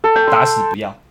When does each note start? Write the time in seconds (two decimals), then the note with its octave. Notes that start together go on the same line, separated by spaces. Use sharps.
0.04 A4
0.16 G5
0.27 C6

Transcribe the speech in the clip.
打死不要，